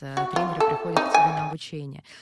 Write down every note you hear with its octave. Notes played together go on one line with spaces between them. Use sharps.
F#4
F4
A4
D#4
G#5